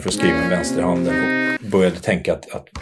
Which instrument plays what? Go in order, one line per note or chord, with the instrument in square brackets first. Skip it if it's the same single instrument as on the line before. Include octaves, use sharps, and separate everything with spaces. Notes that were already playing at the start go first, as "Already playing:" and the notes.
[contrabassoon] G#2
[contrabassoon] A#2 [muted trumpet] C#4
[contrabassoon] C3
[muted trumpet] D#4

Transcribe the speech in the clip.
för att skriva med vänsterhanden och började tänka att, att